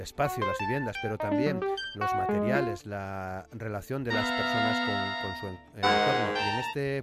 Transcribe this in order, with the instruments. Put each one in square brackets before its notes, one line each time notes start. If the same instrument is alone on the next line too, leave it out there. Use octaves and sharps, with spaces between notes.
[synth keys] F#4
C5
A5
G5
D#4
D4
F#3
G4
G6
F#4
G#3
F4
[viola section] B3 E5 F5 [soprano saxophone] A#5
[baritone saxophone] G#2 [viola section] D#3 G#3 D#5 [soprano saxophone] F#5
[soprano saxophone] G5 [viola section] A5 A#5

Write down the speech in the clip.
espacio, las viviendas, pero también los materiales, la relación de las personas con, su entorno. Y en este